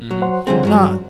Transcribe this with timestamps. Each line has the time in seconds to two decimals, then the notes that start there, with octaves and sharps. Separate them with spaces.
0.11 F#3
0.22 C5 F#5 C6
0.47 C#2 D3 F3 G3 C4 G#4
0.65 G2 F#3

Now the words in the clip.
嗯。那。